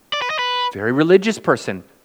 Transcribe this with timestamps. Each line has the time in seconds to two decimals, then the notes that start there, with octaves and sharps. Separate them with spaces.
0.13 D5
0.22 B4
0.30 D#5
0.39 B4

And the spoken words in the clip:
very religious person,